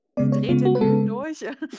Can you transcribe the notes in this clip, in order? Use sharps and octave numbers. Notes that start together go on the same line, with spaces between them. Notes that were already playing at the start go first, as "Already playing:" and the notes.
C#3 G#3 B3 D5
C#5
C#3 G#3 B3 F4
F#4
B4
C#3 G#3 B3 A4